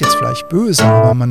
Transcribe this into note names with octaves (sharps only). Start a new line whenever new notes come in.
D5
A2